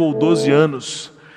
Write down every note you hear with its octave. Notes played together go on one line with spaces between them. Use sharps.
E2 A3